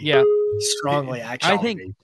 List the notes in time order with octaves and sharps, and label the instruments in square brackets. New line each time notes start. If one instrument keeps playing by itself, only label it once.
[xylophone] G#4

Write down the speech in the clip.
Yeah, Strongly, Actually, I think